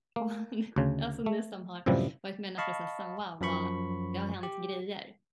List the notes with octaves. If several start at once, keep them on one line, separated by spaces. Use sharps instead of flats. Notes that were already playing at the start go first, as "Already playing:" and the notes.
A#3
D2 C#3
A3
F#2 A2 C3 E3 F3 G3
D#5 F5 A5 B5 C#6
F#2 F3 B5 C#6
G4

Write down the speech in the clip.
och, alltså ni som har varit med i den här processen, wow, vad, det har hänt grejer.